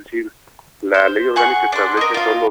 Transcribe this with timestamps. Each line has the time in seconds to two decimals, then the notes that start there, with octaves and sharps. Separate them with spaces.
0.94 C5
1.36 G#4 F#5 C#6
1.72 D4 C6
1.97 A#4 D#5
2.14 F4 F5